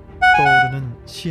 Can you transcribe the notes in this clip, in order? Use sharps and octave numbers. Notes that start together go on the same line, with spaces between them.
F#5
G#5
F#5